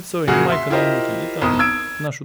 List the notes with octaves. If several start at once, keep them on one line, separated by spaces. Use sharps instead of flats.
F#2 A#2 C#3 F#4 G#4
E5 C6
E4 F4 G4 A#4 C5 D#5
G#1 E2 D#6
E6 G#6 D7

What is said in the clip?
Цоя, ни Майка Науменко, ни там нашу